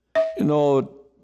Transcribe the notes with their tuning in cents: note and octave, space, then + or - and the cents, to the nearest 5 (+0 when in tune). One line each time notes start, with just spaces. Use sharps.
E5 -40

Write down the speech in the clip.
You know,